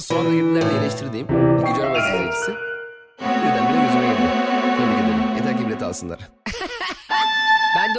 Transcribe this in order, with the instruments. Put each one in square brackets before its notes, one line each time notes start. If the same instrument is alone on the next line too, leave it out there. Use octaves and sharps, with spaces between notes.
[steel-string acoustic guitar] E3
A2
[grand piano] C3 E3 D5
D#4 G5 C#6 C7
D#5 E5
F6 D7 D#7 F7
A#4
F#6
[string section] A3 B3 C4 F#4 C#5
[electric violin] A5